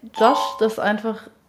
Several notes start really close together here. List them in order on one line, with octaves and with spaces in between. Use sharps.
A5 G5 B5 C6 C#5